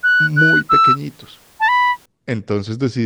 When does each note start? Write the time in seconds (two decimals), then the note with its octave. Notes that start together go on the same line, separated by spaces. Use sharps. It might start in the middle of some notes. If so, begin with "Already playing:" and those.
0.03 F#6
0.36 F#6
0.69 E6
1.60 A5
1.68 B5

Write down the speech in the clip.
muy pequeñitos. Entonces